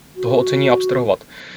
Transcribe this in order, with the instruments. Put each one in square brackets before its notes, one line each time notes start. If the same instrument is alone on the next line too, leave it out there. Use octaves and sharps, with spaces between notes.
[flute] F#4